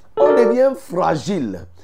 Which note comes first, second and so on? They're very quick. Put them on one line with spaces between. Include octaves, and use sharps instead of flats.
A4 F#4 D5 A#4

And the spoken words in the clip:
on devient fragile.